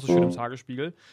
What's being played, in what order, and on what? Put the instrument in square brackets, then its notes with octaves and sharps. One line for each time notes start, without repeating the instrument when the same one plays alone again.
[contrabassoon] F2